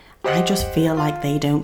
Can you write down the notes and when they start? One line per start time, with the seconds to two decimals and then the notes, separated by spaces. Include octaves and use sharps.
0.24 G4 C5 D#5 F#5
0.97 F4